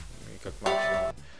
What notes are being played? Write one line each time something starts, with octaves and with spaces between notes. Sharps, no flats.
G3 C#5 D5 E5 B5